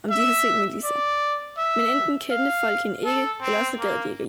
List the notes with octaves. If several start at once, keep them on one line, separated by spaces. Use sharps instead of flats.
E5
D5
E5
F5
A4
C4
A#3